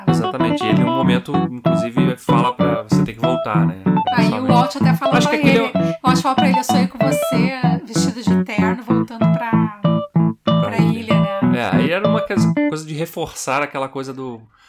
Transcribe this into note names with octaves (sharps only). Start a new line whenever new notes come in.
E2 E3 F#4
F#4
E2 E3 E4
D4
F#4
F#2 D3 F#3 E4
D4
E4
F#2 D3 F#3
F#2 E3 F#4
F#2 E3 E5
E2 D3 F#3
E2 D3 F#3 B4
B4
F#2 D3 F#3 D5
F#2 D3 F#3
E2 E3 E5
E2 E3
E2 D3 F#3
A5
F#5
E2 D3 F#3 E5
A2 E3 D5
A2 E3
E5
E2 D3 F#3 D5
E2 D3 F#3
F#2 E3 E5
F#2 E3
A2 F#3 F#5
A5
A2 F#3 F#5
E2 D3 F#3 E5
D5
E5
E2 D3 F#3
F#2 E3 F#5
F#2 E3
F#2 F#3
F#2 F#3
A2 E3
A2 E3 E5
A2 E3
A2 E3 D5
A2 E3
A2 E3 D5
A2 E3
A2 E3 D5
E2 B2 F#3
E2 B2 F#3
A2 E3 D5
A2 E3
D4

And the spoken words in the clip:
Né? Exatamente. E ele, num momento, inclusive, fala pra você ter que voltar, né? Era Aí o Walt até fala Acho pra ele. É... O Walt fala pra ele: Eu sonhei com você, vestido de terno, voltando pra. Pra, ilha. ilha, né? É, aí era uma coisa de reforçar aquela coisa do